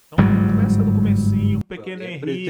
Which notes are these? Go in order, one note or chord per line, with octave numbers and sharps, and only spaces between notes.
G1 G#2 F#3 G3